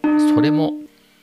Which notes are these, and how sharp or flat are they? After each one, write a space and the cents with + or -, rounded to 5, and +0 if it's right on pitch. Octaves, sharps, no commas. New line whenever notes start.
D4 +40